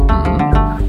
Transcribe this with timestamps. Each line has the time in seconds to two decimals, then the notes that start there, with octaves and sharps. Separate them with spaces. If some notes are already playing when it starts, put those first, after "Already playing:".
Already playing: C#3
0.09 A3
0.25 F3
0.39 D3
0.55 A3